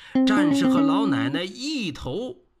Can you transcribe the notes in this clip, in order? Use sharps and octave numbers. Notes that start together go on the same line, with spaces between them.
C4
D4
C#4
C4
C#4